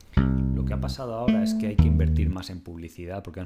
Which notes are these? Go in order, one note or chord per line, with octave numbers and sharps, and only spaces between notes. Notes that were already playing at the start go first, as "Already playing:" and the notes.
C2
A3
D#2